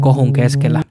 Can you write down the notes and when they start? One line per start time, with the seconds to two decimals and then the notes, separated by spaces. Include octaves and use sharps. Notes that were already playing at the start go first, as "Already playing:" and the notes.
Already playing: C#3
0.53 C#3
0.63 D#3